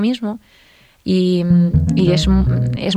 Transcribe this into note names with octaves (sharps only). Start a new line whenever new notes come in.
F3
E2 D3 E3
E3 A#3 C4 C#4
D#3
C2
B2